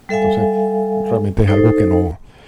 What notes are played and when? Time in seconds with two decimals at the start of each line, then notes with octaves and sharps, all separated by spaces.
0.09 G3 A4 E5 F5 G#5
1.48 D#4 A4 C5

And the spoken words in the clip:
Entonces, realmente es algo que no,